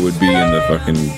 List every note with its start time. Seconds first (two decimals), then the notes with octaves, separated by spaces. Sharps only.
0.21 A5
0.28 C5
0.34 F#5
0.41 D#5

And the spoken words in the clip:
would be in the fucking